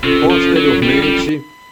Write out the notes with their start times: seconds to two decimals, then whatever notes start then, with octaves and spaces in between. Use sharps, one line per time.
0.04 C3 C#4 F4 A4
0.30 F3
0.56 F#3
0.83 G3
1.02 G3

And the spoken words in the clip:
Posteriormente,